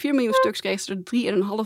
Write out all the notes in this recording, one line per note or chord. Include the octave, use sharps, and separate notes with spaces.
C5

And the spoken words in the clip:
4 miljoen stuks kregen ze er